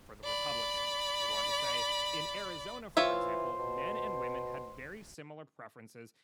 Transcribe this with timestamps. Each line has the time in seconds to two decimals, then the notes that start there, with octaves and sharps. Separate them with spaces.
0.24 D5 B5
2.97 E3 F4 C5 C#5 E5
3.59 B2